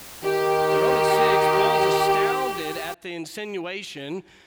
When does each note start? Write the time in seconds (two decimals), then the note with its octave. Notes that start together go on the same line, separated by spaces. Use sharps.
0.24 D#3 G4